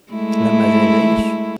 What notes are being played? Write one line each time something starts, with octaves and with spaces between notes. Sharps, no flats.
G#3 A3 E4